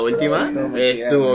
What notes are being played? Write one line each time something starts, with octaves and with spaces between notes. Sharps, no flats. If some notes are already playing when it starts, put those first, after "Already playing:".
A#4
D#5
C#5
D4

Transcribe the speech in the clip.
última, estuvo